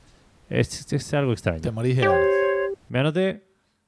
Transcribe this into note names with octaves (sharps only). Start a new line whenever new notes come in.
G4 C5 C#5 G#6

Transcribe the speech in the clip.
Es, es algo extraño. Te morís de ganas. Me anoté.